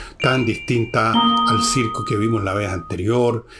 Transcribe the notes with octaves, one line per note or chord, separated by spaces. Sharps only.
D7 F7
A#3 A#5 D#6 G7